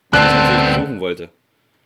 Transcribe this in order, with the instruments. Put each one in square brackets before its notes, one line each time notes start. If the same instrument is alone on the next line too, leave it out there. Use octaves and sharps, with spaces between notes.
[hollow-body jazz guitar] D2 [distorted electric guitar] B3 C4 [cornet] A5 [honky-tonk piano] F#6